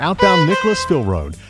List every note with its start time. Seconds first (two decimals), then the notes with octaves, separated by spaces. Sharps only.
0.20 B4
0.51 C5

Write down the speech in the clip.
Outbound Nicholasville Road.